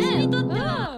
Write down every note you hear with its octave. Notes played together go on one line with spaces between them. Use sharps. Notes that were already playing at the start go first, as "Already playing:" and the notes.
Already playing: F3 G3 G#3 B3
C3 B3
B2
A3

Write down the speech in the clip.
私にとっては。